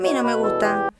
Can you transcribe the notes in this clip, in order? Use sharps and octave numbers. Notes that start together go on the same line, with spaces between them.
B2 C#5
B2 B4
E2 A4
E2 G4